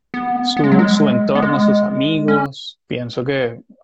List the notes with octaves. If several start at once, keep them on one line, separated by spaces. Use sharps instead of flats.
B3
B3
G#3
F#3
G#3
B3
G#3
C#4